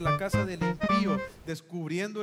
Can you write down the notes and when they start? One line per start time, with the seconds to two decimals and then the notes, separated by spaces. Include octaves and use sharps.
0.05 D3 D5
0.33 G#2 C5
0.61 F3 A#4
0.81 G#3 D#5
0.89 G3 D5
1.08 D5
1.17 C5